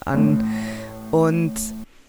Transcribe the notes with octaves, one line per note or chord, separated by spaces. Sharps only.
A1 A2